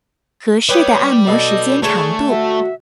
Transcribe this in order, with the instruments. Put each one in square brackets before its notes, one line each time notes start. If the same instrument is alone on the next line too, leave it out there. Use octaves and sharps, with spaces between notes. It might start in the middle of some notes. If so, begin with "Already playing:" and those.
[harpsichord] B4 D#6 [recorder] C#5 [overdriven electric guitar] D5 G5
[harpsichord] B2 [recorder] A4 [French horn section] D#5
[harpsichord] D3 C#5 A5 [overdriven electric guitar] A3 [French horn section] G#4 [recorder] C#6
[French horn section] F#4 [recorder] E5